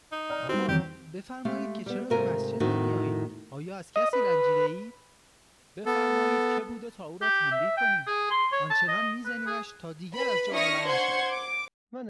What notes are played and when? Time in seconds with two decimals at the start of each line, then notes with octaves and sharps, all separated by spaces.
0.12 D#4
0.30 D5 A#5 F6
0.49 G3 C4 D#4 F#4
0.68 F2 D#3 E3 G4
1.45 G#3 A3 G4 F5
1.86 G3 B3
2.10 G#2 C3 A3 F4 A#4 G#5
2.60 F2 A2 D#3 F#4
3.96 D#5
4.13 B4
5.86 B3 A4
7.21 G4
7.51 E5
7.77 G5
8.07 G#4
8.30 C6
8.52 C#5
8.70 A5
8.88 D#5
9.25 B4
9.46 G#4
10.13 B4 B5
10.52 D4 E4 C#6 D#6 F6 A#6
10.86 C5 F#5 C6 C#6 G#6
11.29 D6